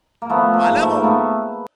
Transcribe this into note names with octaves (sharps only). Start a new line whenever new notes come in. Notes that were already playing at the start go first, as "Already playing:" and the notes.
A#3
F3 A3 B3
A#3
G#2
A3
A#3
A3 B3